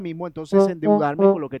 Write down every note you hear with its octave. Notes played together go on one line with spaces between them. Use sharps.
G3
G#3
G3